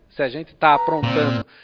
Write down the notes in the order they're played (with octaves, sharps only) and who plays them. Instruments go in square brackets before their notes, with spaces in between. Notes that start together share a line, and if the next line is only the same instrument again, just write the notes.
[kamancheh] B4 A#5
[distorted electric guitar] A#2 [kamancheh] C4 D5